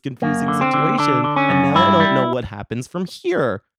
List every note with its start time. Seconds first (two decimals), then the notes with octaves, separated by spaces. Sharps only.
0.22 F#2 A#3
0.48 D3
0.61 C4
0.74 D3
0.98 D3 D4
1.24 D3
1.36 C#4
1.49 F#2
1.75 G2 E4
2.00 G3